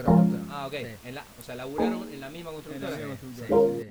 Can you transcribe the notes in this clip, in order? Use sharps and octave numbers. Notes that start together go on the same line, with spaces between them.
F3 G#3 C#4 F4 A#4
A#3 D#4 G#4
D#3 G#3 C#4 F4 A#4